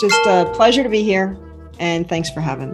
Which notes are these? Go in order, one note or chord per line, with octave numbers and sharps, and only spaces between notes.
A#4 A5 F6 C7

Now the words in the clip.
just a pleasure to be here, and thanks for having